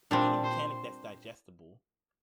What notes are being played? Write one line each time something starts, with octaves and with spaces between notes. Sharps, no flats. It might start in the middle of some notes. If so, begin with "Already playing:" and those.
A#2 G3 C4 D4
C5